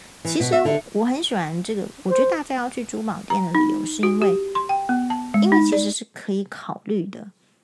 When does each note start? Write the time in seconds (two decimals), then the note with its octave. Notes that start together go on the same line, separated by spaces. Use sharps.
0.25 E3
0.40 B2
0.52 E5
0.65 D3
2.10 C5
3.30 A#5
3.55 D#4
4.03 F#4
4.22 G4
4.55 C6
4.69 G5
4.89 B3
5.10 A5
5.34 G#3
5.52 D#4
5.73 D5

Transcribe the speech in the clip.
其实我很喜欢这个，我觉得大家要去珠宝店的理由是因为，因为其实是可以考虑的。